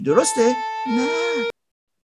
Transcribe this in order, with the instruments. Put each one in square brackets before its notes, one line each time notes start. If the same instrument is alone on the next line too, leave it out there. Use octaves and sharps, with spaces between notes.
[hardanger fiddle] A4
A#4